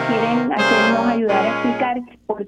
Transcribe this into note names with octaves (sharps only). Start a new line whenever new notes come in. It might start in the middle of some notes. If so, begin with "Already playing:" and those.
Already playing: C3 D#3 A#3
C3 G3 A#3 C#4 G#4 C5
A#2 G#3 C#4